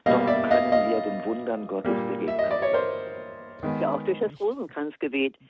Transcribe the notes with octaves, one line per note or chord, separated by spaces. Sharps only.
B2 G3 A#3 D#5 F5
D5 E5
D#5 F5
D#5 F5
A#2 G3 A#3
E5
D#5
D5
C#5
A#4 C5
D#3 G#3 B3